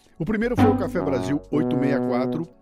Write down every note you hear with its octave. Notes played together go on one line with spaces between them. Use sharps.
G2 B3 C4
F#2
B2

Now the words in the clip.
O primeiro foi o Café Brasil 864,